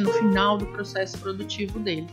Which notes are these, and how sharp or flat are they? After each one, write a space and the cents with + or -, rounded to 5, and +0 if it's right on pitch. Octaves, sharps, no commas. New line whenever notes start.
A#4 -5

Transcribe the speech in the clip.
no final do processo produtivo dele.